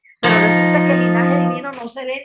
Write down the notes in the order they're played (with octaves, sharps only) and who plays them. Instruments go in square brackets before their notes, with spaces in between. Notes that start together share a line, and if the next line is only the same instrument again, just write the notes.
[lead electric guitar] F3 D#4